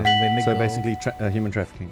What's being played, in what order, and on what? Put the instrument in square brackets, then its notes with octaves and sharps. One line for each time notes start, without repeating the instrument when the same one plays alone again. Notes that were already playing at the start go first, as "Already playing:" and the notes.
[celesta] F#5 B6 F#7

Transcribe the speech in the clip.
And when the so girl, basically, tra- uh, human trafficking.